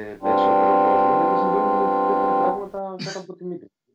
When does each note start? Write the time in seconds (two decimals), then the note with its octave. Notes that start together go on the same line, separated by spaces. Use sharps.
0.22 G3 B3 C4 D4 F4